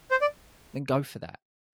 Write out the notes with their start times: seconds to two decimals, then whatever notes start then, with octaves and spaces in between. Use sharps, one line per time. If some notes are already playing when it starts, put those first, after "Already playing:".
0.11 C5
0.21 D5